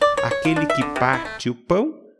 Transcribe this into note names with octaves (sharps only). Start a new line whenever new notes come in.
D5
C#5
C#5
F4
D4
E5
D3
C3
E4
A3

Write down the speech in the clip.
aquele que parte o pão